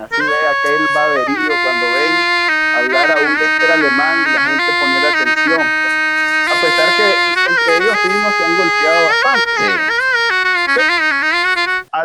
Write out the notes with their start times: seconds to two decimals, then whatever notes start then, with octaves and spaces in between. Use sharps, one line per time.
0.12 A#4
0.20 C5
0.28 C#5
1.16 D#5
1.27 G#4
1.38 F#4
1.49 F4
2.49 D#4
2.88 D#4
2.93 F4
3.04 D#4
3.15 D#4
3.26 C#4
3.37 D#4
3.59 D#4
3.81 C#4
4.26 D#4
4.37 C#4
4.48 D#4
4.59 F4
5.14 D#4
5.25 D#4
5.36 D#4
5.47 C#4
5.58 D#4
6.47 F4
7.36 F#4
7.47 C5
7.58 A#4
7.68 G#4
7.80 F#4
7.94 G#4
8.09 G#4
9.12 A#4
9.23 C#5
9.35 A#4
9.46 A#4
9.57 G#4
9.68 F#4
9.78 D#4
9.89 A#4
10.01 C5
10.15 A#4
10.30 F#4
10.44 F#4
10.56 F4
10.67 C#4
10.78 D#4
10.89 F4
11.00 D#4
11.11 C#4
11.22 D#4
11.34 F4
11.45 F#4
11.56 F4
11.66 F#4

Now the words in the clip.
así ve aquel baberío cuando ven hablar a un Lester alemán y la gente poner atención, pues. A pesar que entre ellos mismos se han golpeado bastante. Sí. a